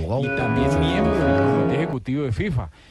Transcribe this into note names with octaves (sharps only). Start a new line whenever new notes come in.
C#3 B4
E3 B3
C#3
E3 B3
C#3 F#4
D#4
E3 G#3 E4
D#4
C#3 C#4
E3 G#3
D#3
F#3 A3